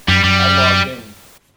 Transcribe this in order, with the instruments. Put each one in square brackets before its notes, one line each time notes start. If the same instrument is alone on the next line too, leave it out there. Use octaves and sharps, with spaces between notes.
[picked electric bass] F#2 [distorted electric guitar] G3
[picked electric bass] F#2 [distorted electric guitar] G3